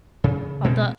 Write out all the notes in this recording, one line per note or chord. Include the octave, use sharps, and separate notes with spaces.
C#3
B2 G#3 C4